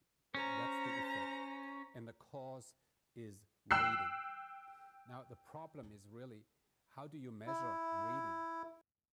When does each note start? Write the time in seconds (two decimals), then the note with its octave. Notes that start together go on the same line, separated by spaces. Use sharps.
0.35 C#4 C5 A#5
3.71 G5 E6 F#6 C7
7.47 E4